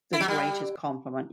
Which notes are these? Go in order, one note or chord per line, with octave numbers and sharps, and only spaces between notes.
E4
F#3
G3